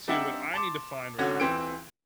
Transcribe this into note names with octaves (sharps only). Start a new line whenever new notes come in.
G3 C4 D4 D#4 E5 F#5
A5 C6 D6
C2 D3 C#4 F#4 G#6
D#1 E3 C4 G5 C6 D7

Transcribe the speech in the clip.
to what I need to find right now